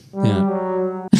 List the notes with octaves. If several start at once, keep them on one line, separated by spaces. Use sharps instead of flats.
G3
F#3